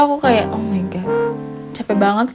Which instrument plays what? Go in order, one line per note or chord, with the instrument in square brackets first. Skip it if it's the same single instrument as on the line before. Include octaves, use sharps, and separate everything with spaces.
[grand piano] F#2 D#3 G3 C4 G4
[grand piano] D3 A3 C4 [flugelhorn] A#4
[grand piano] F#3 C4 D#4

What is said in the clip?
aku kayak oh my god capek banget